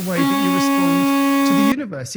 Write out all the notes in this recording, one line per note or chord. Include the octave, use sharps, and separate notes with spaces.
C#4